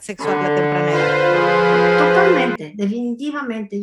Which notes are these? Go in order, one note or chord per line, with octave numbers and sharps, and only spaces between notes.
D3
F4 B4 C5
F3 G#4